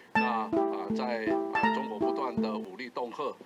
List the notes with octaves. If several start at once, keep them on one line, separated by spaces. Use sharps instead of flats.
A3 A5
E4 G4
A3
E4 G4
A5
A3 A#5
E4 G4
A3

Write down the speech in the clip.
那啊，在啊中国不断的武力恫吓